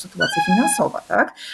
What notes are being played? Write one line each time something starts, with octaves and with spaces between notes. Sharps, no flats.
F#6
G6
G#5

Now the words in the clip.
sytuacja finansowa. Tak?